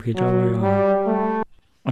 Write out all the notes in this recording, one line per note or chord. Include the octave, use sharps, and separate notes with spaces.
F#3
G3
A3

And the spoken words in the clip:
chytával já. No. A